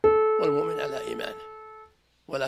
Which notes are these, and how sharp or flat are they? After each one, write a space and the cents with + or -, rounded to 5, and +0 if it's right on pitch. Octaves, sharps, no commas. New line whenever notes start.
A4 -20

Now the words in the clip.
والمؤمن على إيمانه. ولا